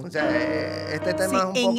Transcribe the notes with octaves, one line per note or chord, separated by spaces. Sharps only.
D4
G2 D#3 D#4
D#4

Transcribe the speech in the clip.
O sea, eh, este tema es un en poco.